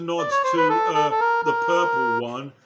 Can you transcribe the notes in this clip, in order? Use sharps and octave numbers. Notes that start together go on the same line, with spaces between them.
D5
C#5
C5
B4
A4
A4
A4
A#4
A#4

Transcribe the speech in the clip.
nod to uh, the purple one,